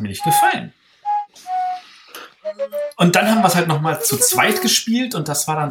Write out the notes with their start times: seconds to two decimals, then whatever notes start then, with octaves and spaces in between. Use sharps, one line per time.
0.21 G#5
1.05 G#5
1.47 F#5
2.45 D#5
2.59 C#5
2.73 D5
3.15 D#5
3.25 E5
3.36 F5
3.47 C5
3.58 B4
3.71 A#4
3.85 B4
3.99 A#4
4.09 G#4
4.20 B4
4.31 F#4
4.42 F#4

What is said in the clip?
mir nicht gefallen. Und dann haben wir es halt noch mal zu zweit gespielt und das war dann